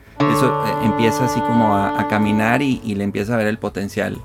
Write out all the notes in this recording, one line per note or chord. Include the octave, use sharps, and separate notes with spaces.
D3 D4 C#5